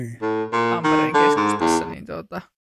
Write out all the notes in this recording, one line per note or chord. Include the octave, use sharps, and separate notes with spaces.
A2
A#2
D#3
D3
G#2
E2